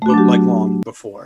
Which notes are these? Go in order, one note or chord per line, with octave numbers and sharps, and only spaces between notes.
F#3 A3 D4 F#4 G4